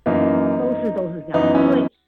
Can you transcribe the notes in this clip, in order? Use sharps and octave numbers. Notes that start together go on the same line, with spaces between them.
F#2 E3 A#3 D#4
F#2 E3 B3 D#4
C#4 E4